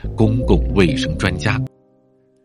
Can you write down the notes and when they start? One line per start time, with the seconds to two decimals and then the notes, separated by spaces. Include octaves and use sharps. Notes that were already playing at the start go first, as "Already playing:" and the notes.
0.04 G#1
0.25 C4
0.42 A#1
0.69 B2
0.88 C4
1.07 D#1
1.25 D2
1.46 C3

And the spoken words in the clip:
公共卫生专家。